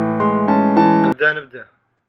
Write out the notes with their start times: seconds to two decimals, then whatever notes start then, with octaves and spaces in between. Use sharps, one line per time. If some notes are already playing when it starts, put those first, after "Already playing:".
Already playing: A2 E3
0.20 G#3 C6
0.48 C#4 A5
0.76 E3 A5